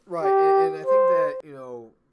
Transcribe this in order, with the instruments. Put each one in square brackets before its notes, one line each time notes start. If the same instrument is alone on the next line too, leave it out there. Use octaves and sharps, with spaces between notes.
[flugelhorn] G4
C5